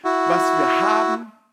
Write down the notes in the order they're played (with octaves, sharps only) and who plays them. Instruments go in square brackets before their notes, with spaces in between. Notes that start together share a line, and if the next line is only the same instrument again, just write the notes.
[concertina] E4 F#4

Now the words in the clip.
was wir haben